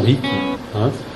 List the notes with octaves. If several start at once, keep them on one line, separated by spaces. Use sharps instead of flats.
B3 C#4